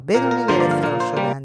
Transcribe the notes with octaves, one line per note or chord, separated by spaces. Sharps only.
A#2 A#3 A#4
A#4
G2 D3 F3 A#3 C5
D5
F5
A#2 A#3
C5
G3 A#3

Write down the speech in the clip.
بدون گرفتار شدن